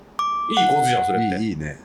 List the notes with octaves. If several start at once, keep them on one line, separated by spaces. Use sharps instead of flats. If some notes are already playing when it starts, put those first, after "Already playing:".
D6
F#5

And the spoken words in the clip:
いい構図じゃんそれって。いいいね。